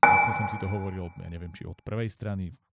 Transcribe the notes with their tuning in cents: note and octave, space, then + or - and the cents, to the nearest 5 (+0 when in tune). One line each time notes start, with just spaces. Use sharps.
G#5 +20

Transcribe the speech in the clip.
Vlastne som si to hovoril, ja neviem, či od prvej strany,